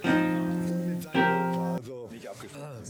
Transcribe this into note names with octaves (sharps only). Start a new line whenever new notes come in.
F3 C4 D#4
F3 C4 G4 A#4